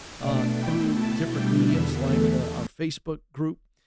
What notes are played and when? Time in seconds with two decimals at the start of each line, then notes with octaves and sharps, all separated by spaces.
0.19 B2 A3 D4 D5
0.56 B2 A3 E4 G5
0.92 B2 A3 E4 A5
1.30 B2 G3 D4 G5
1.66 E2 D3 B3 E5
2.04 E2 E3 A3 A4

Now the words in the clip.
uh, through different mediums like uh, our Facebook group,